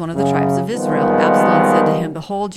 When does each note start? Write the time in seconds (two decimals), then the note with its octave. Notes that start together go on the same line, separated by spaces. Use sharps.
0.15 F#2 C#3
0.74 A#2 D#3 F3 G3 G#3 B3